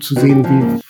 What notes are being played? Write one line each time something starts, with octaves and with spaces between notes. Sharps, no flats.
D#3 C4 F4 F#4 B4
F#2 F#4 G4
F2 E3 F3
G#2 C#3 F3 A#3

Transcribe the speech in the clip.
zu sehen, wie,